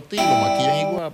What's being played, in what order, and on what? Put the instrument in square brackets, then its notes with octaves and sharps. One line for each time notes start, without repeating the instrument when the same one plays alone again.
[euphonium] G3 [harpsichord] E4 [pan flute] G5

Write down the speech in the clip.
ti, lo maquillan igual